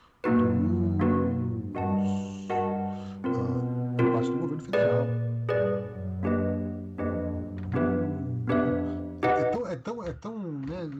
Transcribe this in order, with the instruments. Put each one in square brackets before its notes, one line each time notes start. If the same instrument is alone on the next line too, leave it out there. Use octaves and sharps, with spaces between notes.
[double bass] F#2 [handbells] A#3 D#4 F#4 B4
[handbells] A#3 D#4 F#4 B4
[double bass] G2 [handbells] F#4 A#4 D#5 F#5 A5
[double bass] G2 [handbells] F#4 A#4 D#5 F#5 A5
[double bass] B2 [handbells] C4 F4 A#4
[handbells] C4 F4 A#4
[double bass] A#2 [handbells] G#4 B4 D5
[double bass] G2 [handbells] G#4 B4 D5
[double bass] F#2
[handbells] A#3 D4 G4 B4 D#5
[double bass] F2 [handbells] A#3 D4 G4 B4 D#5
[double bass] F#2
[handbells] B3 D4 G4 B4 E5
[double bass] F2 [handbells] B3 D4 G4 B4 E5
[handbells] D#4 G4 B4 D#5 F#5